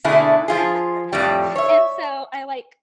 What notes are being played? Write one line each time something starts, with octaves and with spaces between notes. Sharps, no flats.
B2 D3 A3 E4 G#4
F3 F4 G#4
F2 A2 G3
C#5 E5